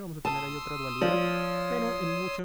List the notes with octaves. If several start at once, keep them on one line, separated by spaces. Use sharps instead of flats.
A5 C6 D#6 E6
F3 C#5 D5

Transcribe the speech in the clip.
vamos a tener ahí otra dualidad, pero en mucha